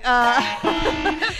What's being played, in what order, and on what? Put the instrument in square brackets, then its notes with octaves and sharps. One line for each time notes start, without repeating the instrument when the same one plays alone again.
[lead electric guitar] D#5 G#5 [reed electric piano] A#5
[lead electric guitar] D#4 A5 [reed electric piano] E4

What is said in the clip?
Uh,